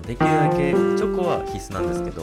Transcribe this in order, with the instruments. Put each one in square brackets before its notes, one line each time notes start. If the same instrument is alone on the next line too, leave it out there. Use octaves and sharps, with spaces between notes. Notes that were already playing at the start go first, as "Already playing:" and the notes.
[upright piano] D#3 [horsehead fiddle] F4
[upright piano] F3
[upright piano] G3 [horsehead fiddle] F4
[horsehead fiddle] G4
[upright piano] F3 [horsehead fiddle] F4